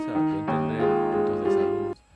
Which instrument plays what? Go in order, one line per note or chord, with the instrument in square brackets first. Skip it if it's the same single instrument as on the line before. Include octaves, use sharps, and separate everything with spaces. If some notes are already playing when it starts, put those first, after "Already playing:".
Already playing: [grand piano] D#4
[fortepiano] D#3
D#2
[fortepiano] G#3 [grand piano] F4
[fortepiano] G#3
[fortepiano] G3 [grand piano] F4